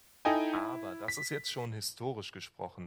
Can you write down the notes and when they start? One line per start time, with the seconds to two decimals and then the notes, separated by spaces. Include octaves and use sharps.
0.25 D#4 E4 A4 D#5 G5 G#5
0.55 E4
1.08 B6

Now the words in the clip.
Aber das ist jetzt schon historisch gesprochen.